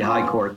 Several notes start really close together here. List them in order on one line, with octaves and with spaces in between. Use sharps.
F4 C#4 B3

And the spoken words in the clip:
High Court